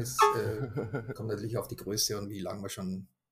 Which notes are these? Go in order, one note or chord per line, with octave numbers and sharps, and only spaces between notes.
G#4 A5 C#6 D#6 E6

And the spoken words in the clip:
Es äh, kommt natürlich auf die Größe und wie lange man schon